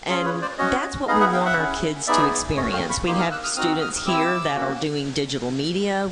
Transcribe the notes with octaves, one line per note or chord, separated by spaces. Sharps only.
C#4 F4 G#4
B4 C#5
C5 D5
C#4 F#4 C#5 D#5
B3 D#4 G#4 D#5 F5
E5 F#5
F5 G5
E5 F#5
C#4 E4 G#4
B3 D#4 G#4 D5 E5
A3 C#4 F#4 C#5 D#5
F5 G5
B5 C#6
A#3 D#4 G4 C6 D6
D#6 F6
E6 F#6
D#6 F6
C4 D#4 F#4 D#6 F6
D#6 F6
C4 E4 G4 D6 E6
A#3 C#4 F#4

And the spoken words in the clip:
And that's what we want our kids to experience. We have students here that are doing digital media.